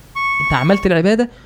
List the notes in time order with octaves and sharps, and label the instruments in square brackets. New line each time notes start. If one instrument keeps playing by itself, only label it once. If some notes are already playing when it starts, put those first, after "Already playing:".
[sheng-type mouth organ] C#6